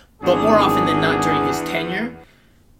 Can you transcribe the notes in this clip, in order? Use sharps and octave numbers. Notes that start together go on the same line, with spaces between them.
G#1 E2 D4 G#4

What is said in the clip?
but more often than not during his tenure,